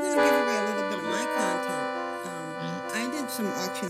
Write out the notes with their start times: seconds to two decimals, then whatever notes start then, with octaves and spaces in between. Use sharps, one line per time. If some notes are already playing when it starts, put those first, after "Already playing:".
Already playing: D4
0.16 G#4 B4 D5
0.46 G#4
0.76 D4
1.05 D#4
1.35 C4
1.65 C4
1.95 F4
2.25 C4
2.54 C4
2.84 F4
3.14 C4
3.43 C4